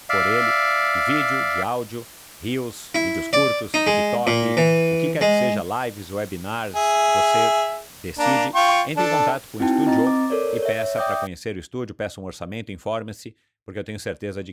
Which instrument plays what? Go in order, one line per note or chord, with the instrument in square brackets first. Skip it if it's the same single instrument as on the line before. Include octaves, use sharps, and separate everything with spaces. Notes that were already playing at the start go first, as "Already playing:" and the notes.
[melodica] D5 E5 F5
[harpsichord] E4
D5
D#4
G#3
A#2
E3
G#3
[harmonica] G#4 E5
A#3 D4 A#5
F4 G5 C#6
D4 A4
[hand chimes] C4 D#4 E4 F#4 G5 A5
C4 D#5 A#5 A6
D6
A4 A#4 C#5 D5
C#5 E5
D5 E5 G5 D6 D#6 G6